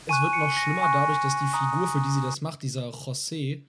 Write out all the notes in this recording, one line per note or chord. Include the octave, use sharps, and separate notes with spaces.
G#5 C#6 F#6 D#7
C#7
A#6
G#5 C#6 F#6
A#5 D#6 F#6